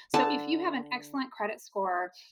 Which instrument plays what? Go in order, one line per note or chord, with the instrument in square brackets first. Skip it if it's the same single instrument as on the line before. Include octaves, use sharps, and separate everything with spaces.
[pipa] D3 [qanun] A5